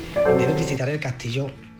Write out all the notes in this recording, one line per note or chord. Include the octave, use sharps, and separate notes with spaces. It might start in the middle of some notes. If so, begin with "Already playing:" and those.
Already playing: E3
D5
C3 F#3 A4 C5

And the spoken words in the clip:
Debes visitar el castillo